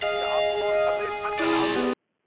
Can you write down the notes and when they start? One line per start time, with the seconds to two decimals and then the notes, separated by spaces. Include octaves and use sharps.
0.03 G#4 D#5 F5
1.39 C4 E4 D5
1.75 B3 G4